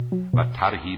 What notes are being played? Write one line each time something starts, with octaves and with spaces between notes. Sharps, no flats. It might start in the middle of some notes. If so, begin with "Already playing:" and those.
Already playing: B2
F#3
B2